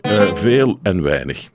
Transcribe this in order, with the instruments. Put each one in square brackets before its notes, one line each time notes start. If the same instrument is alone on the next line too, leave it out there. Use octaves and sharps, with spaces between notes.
[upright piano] D#3 [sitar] B3
[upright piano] G#3 [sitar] C4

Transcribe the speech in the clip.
Eh, veel en weinig.